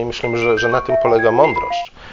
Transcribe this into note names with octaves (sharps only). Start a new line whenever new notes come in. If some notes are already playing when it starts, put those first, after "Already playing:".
C7
D7
G6
C#6
E5
G5
G#6
F4
C7
B5
F5